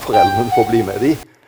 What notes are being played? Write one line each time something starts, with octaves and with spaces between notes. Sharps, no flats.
G5
F#5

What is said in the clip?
foreldrene får bli med dem.